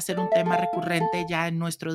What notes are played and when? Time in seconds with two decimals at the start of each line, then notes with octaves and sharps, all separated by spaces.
0.11 D5
0.17 A4
0.32 E5
0.46 A4
0.53 F5
0.73 E4
1.00 A4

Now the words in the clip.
ser un tema recurrente ya en nuestro